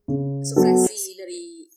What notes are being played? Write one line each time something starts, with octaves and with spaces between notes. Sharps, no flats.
C#3
F#3 B3 F#4 A4